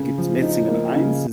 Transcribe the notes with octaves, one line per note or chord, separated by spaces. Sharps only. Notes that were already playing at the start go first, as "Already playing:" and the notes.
Already playing: C#3
F3
D#4
A#3
C#3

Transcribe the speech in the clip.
gibt es Metzingen 1, das